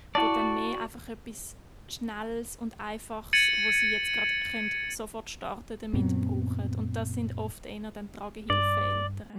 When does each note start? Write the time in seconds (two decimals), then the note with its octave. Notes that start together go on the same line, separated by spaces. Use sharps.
0.15 E4 F#4 D5 A5
3.33 G#6 A6 C#7 D#7 F#7
5.93 F#2 A#2 B3 C4
8.50 G2 D5